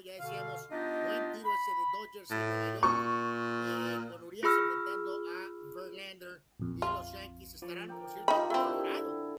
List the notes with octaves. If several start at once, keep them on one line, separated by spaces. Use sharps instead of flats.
B2 D3 F5
B3 D4 D#4 F4 G4 D#5
B5
A2
A#2 C#6
F4 G#4 B5 E6 F6
A#1 F2
F4
F3 C#5 D5
A#4 D5 G5
D#4 F4 G4 A#4 G5 B5
D3 A3 C4 E4 A4